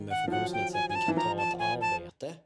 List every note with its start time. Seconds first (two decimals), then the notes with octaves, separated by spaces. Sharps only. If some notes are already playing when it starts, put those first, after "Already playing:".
Already playing: D#3
0.10 F#5
0.28 F3
0.31 F#3 F#5
0.53 G5
0.73 G#5
0.90 G#5
0.95 A5
1.08 E3
1.16 F3 A#5
1.38 A5
1.59 G#5
1.81 A5